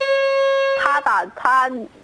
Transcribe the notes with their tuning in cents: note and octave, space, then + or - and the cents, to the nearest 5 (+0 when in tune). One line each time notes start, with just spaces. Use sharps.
C#5 -30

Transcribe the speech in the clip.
他打他，